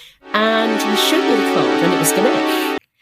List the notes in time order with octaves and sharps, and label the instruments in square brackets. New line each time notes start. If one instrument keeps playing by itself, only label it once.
[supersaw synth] C#4 D#4 F#4 G4 A4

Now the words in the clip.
And he showed me the card, and it was Ganesh.